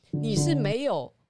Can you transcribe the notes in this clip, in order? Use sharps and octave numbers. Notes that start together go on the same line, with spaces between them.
D3
D3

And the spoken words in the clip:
你是没有